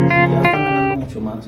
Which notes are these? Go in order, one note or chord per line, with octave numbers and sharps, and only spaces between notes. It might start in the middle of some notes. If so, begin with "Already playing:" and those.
Already playing: C#3 F3 A#3 C#4
F4
F4
G4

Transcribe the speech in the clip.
y ya están ganando mucho más.